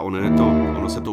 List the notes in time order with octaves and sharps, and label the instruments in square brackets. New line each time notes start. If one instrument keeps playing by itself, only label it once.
[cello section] D#2 E4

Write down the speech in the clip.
ono, je to, ono se to